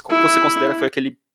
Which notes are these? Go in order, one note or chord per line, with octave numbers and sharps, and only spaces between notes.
E4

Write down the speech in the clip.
Qual você considera foi aquele